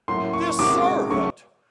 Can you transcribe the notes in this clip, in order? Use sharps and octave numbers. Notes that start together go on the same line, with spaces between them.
A2 F#3 A#3 C#4 E4 C6
C#6
C3 D#3 G#3 C#4 F#4 D6
C#3 F#3 A3 C#6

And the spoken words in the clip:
This servant